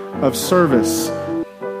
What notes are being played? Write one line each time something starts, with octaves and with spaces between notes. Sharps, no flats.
F#2 E3 A#3 E4
F#1
F#2 E3 A#3 E4
F#1
E3